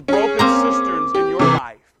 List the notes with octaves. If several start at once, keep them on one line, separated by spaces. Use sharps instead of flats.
C#4 G#4
A#3 C4 A#5 D6
G4
C3 E3 D6